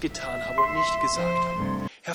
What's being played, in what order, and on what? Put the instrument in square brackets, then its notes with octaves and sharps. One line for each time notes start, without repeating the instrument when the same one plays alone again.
[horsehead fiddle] E5
[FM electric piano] C6
[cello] F3 C5
[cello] G2 C3 [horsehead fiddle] A3